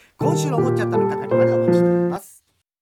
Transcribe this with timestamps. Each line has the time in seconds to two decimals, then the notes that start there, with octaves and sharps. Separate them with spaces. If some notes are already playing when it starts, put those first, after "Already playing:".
0.21 D#3 G3 A4
0.57 A#2 G4
0.94 G3 A4
1.31 A#2 C5
1.68 F3